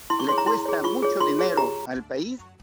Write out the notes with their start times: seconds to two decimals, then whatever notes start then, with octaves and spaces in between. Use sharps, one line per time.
0.10 E4 C6
0.19 C#6
0.29 G#4 C#5 C6
0.38 A#5
0.46 E4 C6
0.66 G#4 C#5
0.84 F4 C#6
1.02 G#4 C#5
1.21 F4 C6
1.39 G#4 C#5
1.57 G4 A#5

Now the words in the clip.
Le cuesta mucho dinero al país